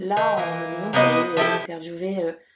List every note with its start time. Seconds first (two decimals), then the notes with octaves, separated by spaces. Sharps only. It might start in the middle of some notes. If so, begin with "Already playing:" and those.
0.17 D#3
0.37 E3 A#3
0.93 C3 A#3 B3 D#5
1.37 F3 E4 G4 A4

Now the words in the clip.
là, en me disant que j'allais interviewer